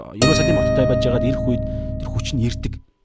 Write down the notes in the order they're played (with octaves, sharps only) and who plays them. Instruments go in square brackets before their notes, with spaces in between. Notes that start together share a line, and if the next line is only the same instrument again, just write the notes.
[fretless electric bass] D1 G#2 C3 [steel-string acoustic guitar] D#5